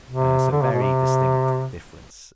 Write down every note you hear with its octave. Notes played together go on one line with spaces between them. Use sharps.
C3
D3
C3
B2
C3